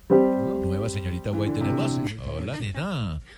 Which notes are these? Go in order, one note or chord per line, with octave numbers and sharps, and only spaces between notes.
G3 C4 G4
E3
D3
C3
D3